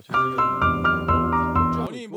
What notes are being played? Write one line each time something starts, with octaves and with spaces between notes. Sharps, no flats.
C3 D6 F6
C6 E6
E2 D6 F6
D6 F6
E2 C6 E6
A#5 D6
E2 C6 E6